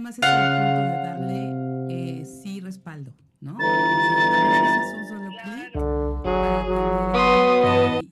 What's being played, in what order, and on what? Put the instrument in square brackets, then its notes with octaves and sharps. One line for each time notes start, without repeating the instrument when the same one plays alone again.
[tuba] C#3 [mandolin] F4 F5 F#5
[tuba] C3
[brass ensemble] G1 E3 A#5 [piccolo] A6
[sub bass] C2 [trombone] D3
[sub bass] G1 [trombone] F#3 [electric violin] G#4
[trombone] F#3
[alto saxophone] B3 [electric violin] C6 D#6
[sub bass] G2 [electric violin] D#5 A5